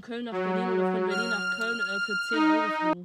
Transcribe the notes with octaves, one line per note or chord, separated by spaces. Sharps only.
F#3
F6
D#4